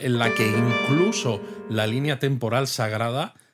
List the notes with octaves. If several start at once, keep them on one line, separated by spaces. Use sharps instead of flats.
A#3
G3 A3 D5
G3 A3
G#3 A#3
D5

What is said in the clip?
en la que incluso la línea temporal sagrada